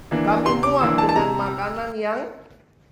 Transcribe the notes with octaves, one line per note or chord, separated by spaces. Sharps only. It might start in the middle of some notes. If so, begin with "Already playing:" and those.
E3 A#3 D4
C3 C6
D6
E3 A#3 D4 E6
A5
A5
C3 A#5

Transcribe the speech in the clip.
Kami muak dengan makanan yang